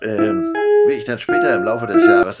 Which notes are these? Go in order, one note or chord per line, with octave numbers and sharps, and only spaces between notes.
E4
G#4
F4
E4
F4